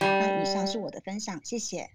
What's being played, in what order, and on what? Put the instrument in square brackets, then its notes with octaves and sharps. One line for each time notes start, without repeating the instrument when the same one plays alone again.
[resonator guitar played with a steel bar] G3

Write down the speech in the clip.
那以上是我的分享，谢谢。